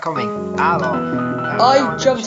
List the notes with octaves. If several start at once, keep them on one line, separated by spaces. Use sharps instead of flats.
G#3 D#6
F#2
F#2
E3
F#6
B3 E6
B2
D#6
B2
E6
F#6
G#3
G#3 E6
D#2